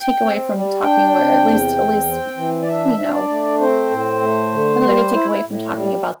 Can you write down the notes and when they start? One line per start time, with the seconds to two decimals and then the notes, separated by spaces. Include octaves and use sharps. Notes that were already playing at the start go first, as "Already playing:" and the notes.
Already playing: G5
0.22 C4
0.52 G3
0.83 D4 G5
1.14 C3
1.45 E2
1.75 C4
2.06 C4
2.37 E3
2.62 D5
2.67 D4 E5
2.99 D4
3.14 D5
3.29 A3
3.60 C4 C5
3.90 A2
4.21 A3
4.52 D3
4.83 G3
5.14 E4
5.45 A2
5.76 G3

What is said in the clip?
takeaway from talking with at least at least you know another good takeaway from talking about